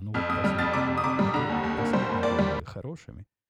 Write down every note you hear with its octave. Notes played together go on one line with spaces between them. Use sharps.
F2 F6
F2 D#6
G3 F6
F2 A6
C3 D6
F2
D#6
C3 D6
G3
D3 A#5
D#2
D#2
A#3
G3 C5
D#2
A#3 D5
G3